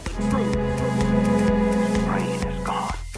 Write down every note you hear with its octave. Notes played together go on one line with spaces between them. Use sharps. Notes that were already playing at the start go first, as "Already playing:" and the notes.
C3 F#3 G#3 B3 G#4 B4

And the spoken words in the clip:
the truth. Brain is gone.